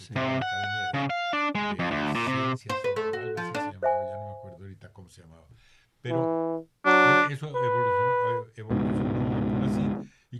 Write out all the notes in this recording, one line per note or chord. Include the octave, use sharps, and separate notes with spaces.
C3
F#5
F#5
C#3
F5
D4
G#3
F2
D2
A#2
C3
C5
B4
A3
F#4
F3
D4
C5 E5 G#5
E3
F#3 D4
B4
C#2 G#2 B2